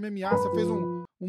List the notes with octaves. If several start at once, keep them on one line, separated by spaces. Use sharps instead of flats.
A#5
G2 B4 B5
F3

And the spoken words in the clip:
MMA. Você fez um, um